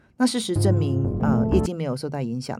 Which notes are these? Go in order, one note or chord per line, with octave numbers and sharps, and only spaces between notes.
G#2 C#3 F4
F#1
A#1 C3 F3 A3
D2 A4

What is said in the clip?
那事实证明，呃，业绩没有受到影响。